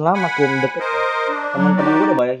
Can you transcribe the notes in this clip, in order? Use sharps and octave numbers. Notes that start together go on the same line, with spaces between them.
F#5 G#5 B5
A#4 C5 D#5
D4
F#3
D#4 F#4 G4 D5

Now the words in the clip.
lama makin deket ya. Teman-teman gue udah banyak